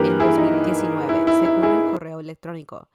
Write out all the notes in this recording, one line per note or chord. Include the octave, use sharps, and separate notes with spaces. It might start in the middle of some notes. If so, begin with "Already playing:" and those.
Already playing: G2 E3 A#3 G4 A#4 B4
E4 G#4
D#4
E4
E4
E4
E4 G#4